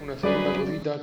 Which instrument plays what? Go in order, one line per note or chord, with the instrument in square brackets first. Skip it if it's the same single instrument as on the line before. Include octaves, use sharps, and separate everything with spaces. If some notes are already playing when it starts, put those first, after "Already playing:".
[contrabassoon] F#2 [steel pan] G3 [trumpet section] D#4 G#4 B4 [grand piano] D5